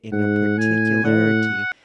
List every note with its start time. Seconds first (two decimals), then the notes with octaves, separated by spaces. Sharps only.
0.12 G#2 F#5
0.59 A2 G#5
1.05 A2 F#5